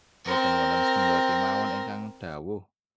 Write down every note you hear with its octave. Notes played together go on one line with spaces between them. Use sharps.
C4 A#4